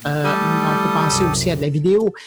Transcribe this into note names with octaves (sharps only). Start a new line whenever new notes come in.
E3 G3 A3 G4 A4 D#6
C2 F#2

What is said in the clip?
Euh, on peut penser aussi à de la vidéo.